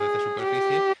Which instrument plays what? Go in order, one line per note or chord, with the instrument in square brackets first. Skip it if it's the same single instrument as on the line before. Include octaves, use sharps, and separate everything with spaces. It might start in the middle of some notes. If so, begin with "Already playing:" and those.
Already playing: [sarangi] G#4
G4